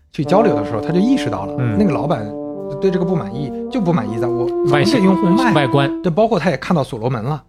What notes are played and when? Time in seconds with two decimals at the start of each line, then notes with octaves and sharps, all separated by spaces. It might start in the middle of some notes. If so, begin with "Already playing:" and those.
0.25 D3
0.62 D3
1.38 D3
2.15 D3
2.54 G3
3.31 A#3
3.68 B3
4.06 F4
4.46 F4
4.83 E4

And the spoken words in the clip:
去交流的时候，他就意识到了，嗯那个老板对这个不满意，就不满意在我怎么给用户卖。外观，对，包括他也看到所罗门了。